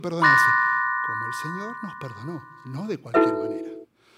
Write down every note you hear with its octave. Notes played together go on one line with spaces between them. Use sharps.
B5 C6 D6 F#6 A6 A#6
D#4 E4 F#4 A4 B4 E5